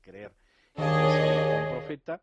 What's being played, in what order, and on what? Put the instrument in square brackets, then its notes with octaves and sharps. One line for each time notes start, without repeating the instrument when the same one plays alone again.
[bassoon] D#2 [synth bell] D#3 F5 [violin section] D4 C#5 D#5 [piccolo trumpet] G#4